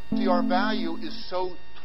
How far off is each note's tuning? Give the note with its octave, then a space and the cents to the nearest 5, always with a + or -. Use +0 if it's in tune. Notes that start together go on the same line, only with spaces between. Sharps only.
A3 +0 C4 +15